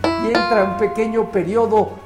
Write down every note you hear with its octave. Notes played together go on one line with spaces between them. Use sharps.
E4
F4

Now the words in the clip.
y entra un pequeño periodo